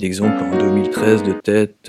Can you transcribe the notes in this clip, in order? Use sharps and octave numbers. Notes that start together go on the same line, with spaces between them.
G3 B3 C#4 A4 F5
A#3 D#4 F#4 C#5 D#5
G#3 A#3 B3 D#4 B4